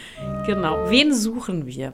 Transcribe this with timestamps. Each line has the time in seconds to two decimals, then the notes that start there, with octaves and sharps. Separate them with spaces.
0.18 D2 C#3 G3 D#5
0.68 D2 F3 A4